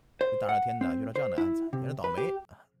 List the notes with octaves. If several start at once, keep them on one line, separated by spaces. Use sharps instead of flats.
C5
F#5
C4
C5
E4
C3
B4
G4